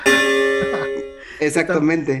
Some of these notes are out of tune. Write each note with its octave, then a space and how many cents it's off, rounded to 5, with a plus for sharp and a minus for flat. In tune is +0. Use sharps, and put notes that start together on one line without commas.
C#4 -30 G#4 -35 D5 +0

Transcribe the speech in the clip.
Exactamente.